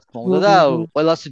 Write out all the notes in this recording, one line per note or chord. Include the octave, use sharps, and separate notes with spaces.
F#3
E3
E3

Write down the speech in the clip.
თქმა უნდა და ყველასი